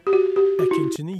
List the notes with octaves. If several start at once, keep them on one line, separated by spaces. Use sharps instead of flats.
G4
F#4
G4
F#4
E4